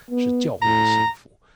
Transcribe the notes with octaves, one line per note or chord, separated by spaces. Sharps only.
B3
A2 A#5